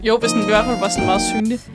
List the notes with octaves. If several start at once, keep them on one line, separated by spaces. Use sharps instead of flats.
F3 A#3 D#4 D#5
F5
F#3 A#3 D#4 G5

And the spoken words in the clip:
Jo, hvis den i hvert fald var sådan meget synlig.